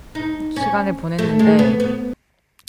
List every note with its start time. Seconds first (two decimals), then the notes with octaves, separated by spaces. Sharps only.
0.15 D#4
0.56 C#4
1.19 A3
1.39 G#3
1.59 B3
1.80 B3